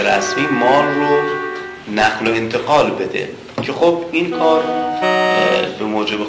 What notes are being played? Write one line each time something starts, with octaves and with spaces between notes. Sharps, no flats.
F#4 G4
B3 D#4 F#5
F#3 D#5 A#5